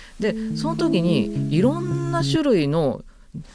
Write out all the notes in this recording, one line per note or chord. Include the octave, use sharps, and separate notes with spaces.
A3
D#3
E4
G#3
C#3
C#3
C#3
C#3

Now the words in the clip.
でその時にいろんな種類の